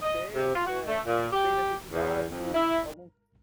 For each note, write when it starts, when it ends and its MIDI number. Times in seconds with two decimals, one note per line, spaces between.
0.02 0.22 75
0.34 0.53 48
0.54 0.66 65
0.66 0.81 66
0.86 1.00 57
1.06 1.27 46
1.32 1.72 67
1.91 2.23 40
2.29 2.50 41
2.54 2.77 64